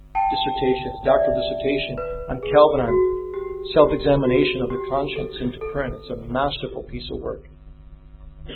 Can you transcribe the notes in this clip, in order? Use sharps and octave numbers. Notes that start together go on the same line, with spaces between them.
G5 A5
D5 E5
B4
G#4
F#4
G4
G4
F#4
G4
A4
A4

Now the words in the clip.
dissertation, his doctoral dissertation on Calvin on self examination of the conscience into print. It's a masterful piece of work.